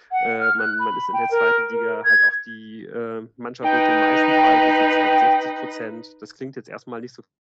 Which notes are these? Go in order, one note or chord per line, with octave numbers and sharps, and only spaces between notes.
F#5
F6
F#6
B5
G5
A#4
A#4
G#6
D#4 B4 G5